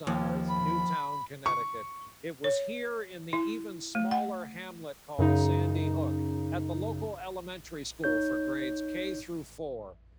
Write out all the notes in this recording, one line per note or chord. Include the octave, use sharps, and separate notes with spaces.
D#2 F3
B5
C#6
C#5
E4
A3
F#5
F#2 C#3 D#4
D#4 C#5 G6